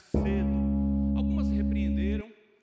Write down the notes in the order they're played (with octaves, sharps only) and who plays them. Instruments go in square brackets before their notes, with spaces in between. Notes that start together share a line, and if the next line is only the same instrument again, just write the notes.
[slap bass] C#2 C#3